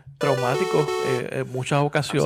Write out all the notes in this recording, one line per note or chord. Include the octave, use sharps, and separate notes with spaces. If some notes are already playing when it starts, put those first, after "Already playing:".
B4 D5
G4 B4
F#4 A4
F#4 A4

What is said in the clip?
traumáticos eh, en muchas ocasiones.